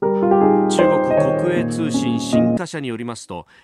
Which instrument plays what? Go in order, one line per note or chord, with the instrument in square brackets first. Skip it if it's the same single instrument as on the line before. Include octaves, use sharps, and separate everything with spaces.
[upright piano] G3 A#4
F4
G4
D#4 G#4
D#4 C5
D#5
D#3 C#5
A#2
C#4
A#2 D#5